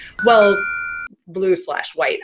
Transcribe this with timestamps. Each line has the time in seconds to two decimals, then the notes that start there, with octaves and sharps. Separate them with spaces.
0.19 F#6
0.30 F6
0.41 D7